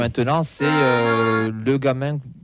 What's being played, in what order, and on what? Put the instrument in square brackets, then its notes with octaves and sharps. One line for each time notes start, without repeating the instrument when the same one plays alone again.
[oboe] C4 [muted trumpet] F4 [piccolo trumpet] A#4
[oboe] C#4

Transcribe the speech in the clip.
maintenant, c'est le gamin